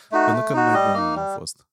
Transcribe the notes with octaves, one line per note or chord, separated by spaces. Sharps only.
A3 D#4 F#4
A3
D#4 F#4
G3 D#5
A#3 D#4
G3